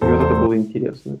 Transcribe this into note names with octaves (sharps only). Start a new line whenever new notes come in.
E1 A4 C5
A4 C5